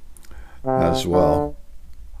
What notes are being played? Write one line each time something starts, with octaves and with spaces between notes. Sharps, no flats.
C3
D3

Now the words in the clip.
as well.